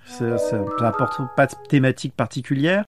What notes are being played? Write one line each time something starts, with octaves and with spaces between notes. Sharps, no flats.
B3
B4 D5 D#5
D#4
D6 E6
G#4 A5 D#6 F6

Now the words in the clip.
Ça, ça, ça apporte pas de thématique particulière.